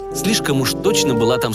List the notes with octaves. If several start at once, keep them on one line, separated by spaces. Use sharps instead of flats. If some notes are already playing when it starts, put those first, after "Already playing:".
Already playing: G4
E2 C#3 E3
F#2 C#3 E3
G2 D3 A#4